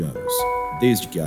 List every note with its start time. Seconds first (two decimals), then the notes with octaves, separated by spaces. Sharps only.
0.15 B4
0.27 B5
0.39 F#5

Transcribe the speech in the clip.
anos, desde que a